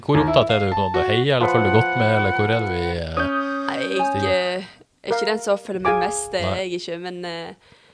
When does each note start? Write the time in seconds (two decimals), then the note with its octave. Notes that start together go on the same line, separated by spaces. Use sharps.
0.14 D#2
0.28 E4
0.49 F5
0.72 A5
0.94 F#4
1.40 F3 B4 F#5
3.17 C#4 D#6 G6
3.96 C#5 G#5
5.11 A#4 F5
5.85 G#4 F5 G#5 D6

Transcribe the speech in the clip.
Hvor opptatt er du på noe? Heier, eller følger du godt med, eller hvor er du i uh, Jeg stigen? eh, er ikke den som følger med mest, det er jeg ikke. Men